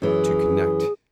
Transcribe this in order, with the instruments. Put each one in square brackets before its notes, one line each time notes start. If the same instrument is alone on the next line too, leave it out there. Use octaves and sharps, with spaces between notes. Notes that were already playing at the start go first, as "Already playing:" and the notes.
[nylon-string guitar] F#2 E3 [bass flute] G#4